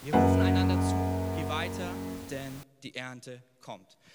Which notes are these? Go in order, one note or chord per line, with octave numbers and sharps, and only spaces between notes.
F#1 F#2 B4 F#5